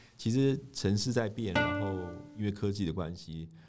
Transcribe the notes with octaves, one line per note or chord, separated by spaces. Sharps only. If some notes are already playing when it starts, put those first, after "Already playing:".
D4